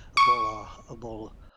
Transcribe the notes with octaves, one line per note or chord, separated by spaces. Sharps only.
C#6